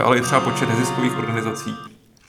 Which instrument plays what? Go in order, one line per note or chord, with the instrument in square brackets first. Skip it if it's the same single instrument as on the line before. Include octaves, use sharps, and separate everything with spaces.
[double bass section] C#3 [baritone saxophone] F#3 [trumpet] F4 [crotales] D6 D#6 G6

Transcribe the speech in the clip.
ale i třeba počet neziskových organizací.